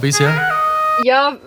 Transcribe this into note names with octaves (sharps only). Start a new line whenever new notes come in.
G#4
A#4
F#5
D#5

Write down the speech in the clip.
bisher? Ja,